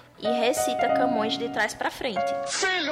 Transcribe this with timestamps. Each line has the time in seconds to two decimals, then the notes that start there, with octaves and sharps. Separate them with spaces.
0.25 D#5 F#5
0.57 D#5 F#5
0.79 F5
0.89 D#5 F#5
2.16 C#5 F5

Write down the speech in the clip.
e recita Camões de trás pra frente.